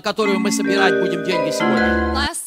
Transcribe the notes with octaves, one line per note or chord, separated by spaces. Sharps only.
A3 C#4
G4 A#4 D5
G4 D#5 D#6 F#6
B4 C5 D5 D#5 B5
A3 E4 F4 F#5 C6 G#6
D2 B4 F#6 G#6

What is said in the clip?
которую мы собирать будем деньги сегодня. Last